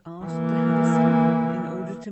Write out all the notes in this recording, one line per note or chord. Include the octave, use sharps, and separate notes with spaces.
E3 A#3